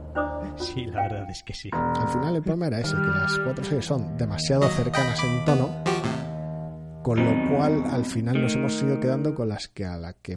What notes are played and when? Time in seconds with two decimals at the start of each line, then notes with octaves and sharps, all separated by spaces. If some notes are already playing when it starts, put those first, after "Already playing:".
0.15 D4 E4 C5 D5 D6 D#6
0.60 C#4 F4
0.97 C#4 F5 G5
1.72 E1
2.84 D#3 G3 F6
4.62 F#3 D#5
4.93 D#5 G5 B5
5.18 B5 D6
5.48 B3
5.86 F3 F#4 G4
6.04 A2 C3
7.17 F#2 B2 G3 C4 D#4
8.35 D#3 A3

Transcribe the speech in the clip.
Sí, la verdad es que sí. Al final el problema era ese, que las cuatro series son demasiado cercanas en tono, con lo cual al final nos hemos ido quedando con las que a la que